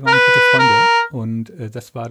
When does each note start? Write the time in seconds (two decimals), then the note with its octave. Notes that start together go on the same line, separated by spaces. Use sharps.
0.07 A#4
0.13 B4
0.59 A#4